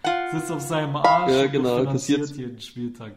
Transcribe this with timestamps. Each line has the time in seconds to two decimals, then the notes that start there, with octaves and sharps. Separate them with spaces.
0.04 F4 F#5
1.04 F5 B5